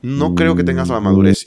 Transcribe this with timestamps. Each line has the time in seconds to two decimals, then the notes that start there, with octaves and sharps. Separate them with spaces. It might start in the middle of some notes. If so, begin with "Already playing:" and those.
0.17 F2
1.03 G2